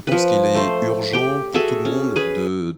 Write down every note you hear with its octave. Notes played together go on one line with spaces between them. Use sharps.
F3 B4
A3 C5
G4 G5
F#4 G#4 A4 E5
C#4
G#4 B4